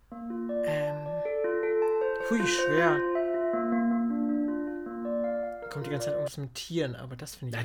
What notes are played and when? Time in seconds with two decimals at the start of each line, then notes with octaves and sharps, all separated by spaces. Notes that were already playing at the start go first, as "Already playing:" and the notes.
0.12 A#3
0.30 F4
0.49 D5
0.68 A5
0.87 A5
1.06 D5
1.25 A4
1.44 F4
1.63 A4
1.82 A5
2.01 C5
2.21 C5
2.40 F4
2.59 C5
2.78 F4
2.96 F4
3.15 E5
3.34 F4
3.53 A#3
3.72 A#3
3.91 A#3
4.10 D4
4.29 D4
4.48 F4
4.67 F4
4.86 A#3
5.05 D5
5.24 F5
5.43 F5
5.62 A#4
5.81 F4
6.00 D5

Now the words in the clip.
Ähm. Hui, schwer. Kommt die ganze Zeit irgendwas mit Tieren, aber das finde ich.